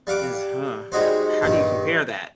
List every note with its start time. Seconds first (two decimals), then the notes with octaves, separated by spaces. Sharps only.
0.07 G3 F5 F#5 D6
0.92 G3 G#3 D#4 F#4 C5
1.42 G2 A#2 D#3